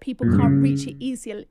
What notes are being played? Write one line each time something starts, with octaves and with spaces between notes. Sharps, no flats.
A#2
F#2
G2
C#3